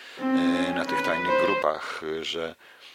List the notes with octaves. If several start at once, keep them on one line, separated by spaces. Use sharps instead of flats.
C4
C#4
B4
C5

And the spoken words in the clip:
e, na tych tajnych grupach, że